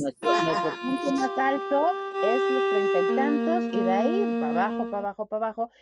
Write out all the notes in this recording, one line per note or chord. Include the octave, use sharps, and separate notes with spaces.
F4
F4
G4
G4
A#3
A#3
A#3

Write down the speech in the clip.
Nuestro, nuestro punto más alto es los treinta y tantos y de ahí para abajo, para abajo, para abajo.